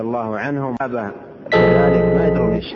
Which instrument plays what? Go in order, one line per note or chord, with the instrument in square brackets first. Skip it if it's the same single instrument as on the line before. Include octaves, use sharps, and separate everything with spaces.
[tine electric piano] B1 F3 G#4 A4 D#5 B6